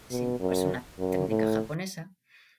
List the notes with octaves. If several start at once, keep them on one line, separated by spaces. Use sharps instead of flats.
B2
F#2
F#2
A2